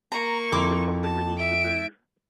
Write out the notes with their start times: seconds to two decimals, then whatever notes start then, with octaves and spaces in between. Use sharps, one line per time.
0.12 A#3 A#5 C#6
0.52 F2 E4 C6 D6
1.03 A5
1.38 E5 D7